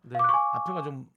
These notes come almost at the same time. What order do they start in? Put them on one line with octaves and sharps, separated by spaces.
F5 D6 F#6 C#6 G#5